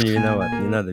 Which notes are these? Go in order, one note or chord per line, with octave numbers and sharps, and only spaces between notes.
A#2 G#5
G#5
A#3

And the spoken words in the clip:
не виноват, не надо